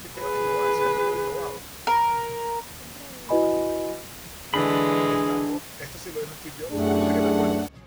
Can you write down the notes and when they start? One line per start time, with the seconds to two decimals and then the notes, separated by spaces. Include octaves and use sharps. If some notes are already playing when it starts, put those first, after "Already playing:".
0.18 G#4 B4
1.87 A#4
3.29 E4 F#4 B4 D#5 G#5 B5
4.54 D3 E3 G#3 D4 G#4 B5
6.72 F#2 A3 D4 E4 G4 G#4 F#5